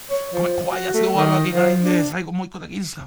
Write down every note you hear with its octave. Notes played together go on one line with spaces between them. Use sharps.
C#5
F3
F#4
A3
D#3
F3
D4